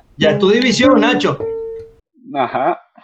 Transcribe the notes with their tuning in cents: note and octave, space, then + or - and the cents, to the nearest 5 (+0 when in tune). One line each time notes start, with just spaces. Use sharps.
G#3 -25
D4 -20
A4 +45